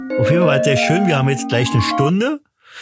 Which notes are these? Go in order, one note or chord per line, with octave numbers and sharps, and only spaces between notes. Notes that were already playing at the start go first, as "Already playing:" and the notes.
Already playing: C4
D#4 C5
A#3 C#5
A#3 D#5
A#3
G#4 F5
G5
A#3
A#3
A#3
C#4
A#3 G#5
D#4 C6
C#6
D#4 F5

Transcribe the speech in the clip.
Auf jeden Fall war es sehr schön. Wir haben jetzt gleich eine Stunde.